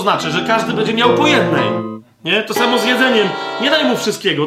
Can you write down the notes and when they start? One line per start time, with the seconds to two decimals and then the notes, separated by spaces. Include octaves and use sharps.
0.20 E2 E5 G5
0.67 D3 D#3 F3
1.03 A#2 F3 F4 A#4 F5 C#6
1.57 A2 C5 B5 D#6
2.56 D3 C#4 E4 G4 G#4 A#4 E5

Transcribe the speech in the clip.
znaczy? Że każdy będzie miał po jednej. Nie? To samo z jedzeniem. Nie daj mu wszystkiego,